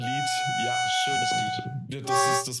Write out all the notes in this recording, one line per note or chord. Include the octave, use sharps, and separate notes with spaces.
F#5
G4 C#5